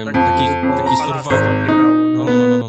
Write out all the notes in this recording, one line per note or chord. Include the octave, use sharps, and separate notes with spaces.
F2
F2
A#5
G#1
D#4
B3